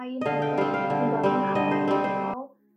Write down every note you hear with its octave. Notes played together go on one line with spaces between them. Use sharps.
D3 D#5 F5
G5
G3 C4 F5
F5
D3
G3 C4
D3 D#5
C5
G3 C4
C5